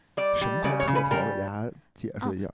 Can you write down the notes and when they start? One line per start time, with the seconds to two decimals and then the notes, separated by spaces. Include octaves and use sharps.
0.17 G3 D5
0.41 G3
0.64 C#3 D5
0.80 C#5
0.87 C#3
0.95 B4
1.11 G3 A#4